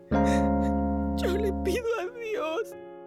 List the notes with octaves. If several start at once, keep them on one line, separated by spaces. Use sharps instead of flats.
D2 G#3 C#4 C5 F5 A#5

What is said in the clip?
Yo le pido a Dios